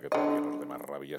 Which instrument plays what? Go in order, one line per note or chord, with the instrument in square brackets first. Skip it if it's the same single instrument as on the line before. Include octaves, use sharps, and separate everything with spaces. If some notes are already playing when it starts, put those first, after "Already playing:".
[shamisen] D3 D#5